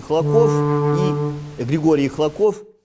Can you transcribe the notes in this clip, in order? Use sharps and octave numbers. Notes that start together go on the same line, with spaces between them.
D3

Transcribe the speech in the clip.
Хлаков, и Григорий Хлаков,